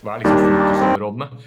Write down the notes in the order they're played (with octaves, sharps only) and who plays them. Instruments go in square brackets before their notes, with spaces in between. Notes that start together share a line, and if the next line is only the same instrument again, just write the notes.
[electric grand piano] D#2 D#3 G3 [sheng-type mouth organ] D4
[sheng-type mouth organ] C4